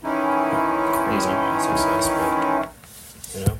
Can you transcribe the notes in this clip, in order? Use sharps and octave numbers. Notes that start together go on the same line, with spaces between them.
D#3 E3 G#3 C#4 D#4 E4